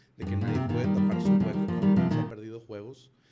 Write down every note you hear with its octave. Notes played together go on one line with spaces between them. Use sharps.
F2
G2
A#2
D#3
C3
A#2 D#3
D#3 G3
D#3 G3
F3 A#3
D#3 G3
C3 F3
D#3 G3
F3 A#3
D#3 G3
C3 F3
A#2 D#3